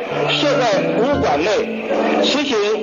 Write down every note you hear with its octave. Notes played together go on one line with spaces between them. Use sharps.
D3 E5 F6
E3 F#3 B3 C#4 D#4
F2 C#3 F4 C5 F5 F#6
G#4 A#4 C5 F#5
A3
G3 A3 D4 D#4 F#4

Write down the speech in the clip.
设在博物馆内。实行